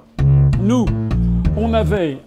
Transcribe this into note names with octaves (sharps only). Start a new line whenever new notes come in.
C#2
A#2
A2
A#1
D#2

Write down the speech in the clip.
nous, on avait,